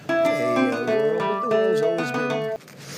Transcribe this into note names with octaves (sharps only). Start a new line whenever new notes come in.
E4
D4
C4
B3
A3
G3
A3
A3
B3
B3
A3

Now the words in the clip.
a uh, world, but the world's always been